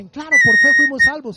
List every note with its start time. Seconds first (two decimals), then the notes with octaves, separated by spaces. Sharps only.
0.32 B6
0.41 A#6
1.00 A#6